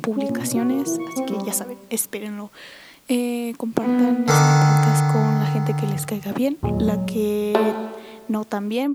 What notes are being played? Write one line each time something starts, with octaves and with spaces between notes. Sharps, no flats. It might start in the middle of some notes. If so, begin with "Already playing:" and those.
C#4
A#2
B2
F#4
A#3
E3
C#6
C4
G3
B3
D3 D#3 D6
D#2 A#2 F#3 G#3
A3